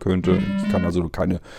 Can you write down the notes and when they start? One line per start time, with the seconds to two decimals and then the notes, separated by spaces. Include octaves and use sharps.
0.24 F3
0.31 F#3
0.37 G3
0.63 G#3